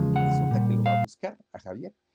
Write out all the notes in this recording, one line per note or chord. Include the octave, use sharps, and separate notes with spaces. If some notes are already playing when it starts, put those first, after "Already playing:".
Already playing: E2 C#3 F3 G#3
F#5
A#2 G3
F5